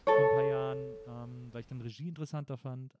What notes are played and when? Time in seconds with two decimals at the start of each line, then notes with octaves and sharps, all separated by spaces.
0.07 A4 C#5